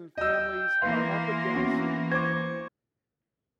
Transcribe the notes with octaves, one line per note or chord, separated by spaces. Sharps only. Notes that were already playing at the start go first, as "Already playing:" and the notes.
D#5 G5 E6
E3 A#3 B4 F5 C6
B3 C#4 F#4
C5 C#6 D6 G#6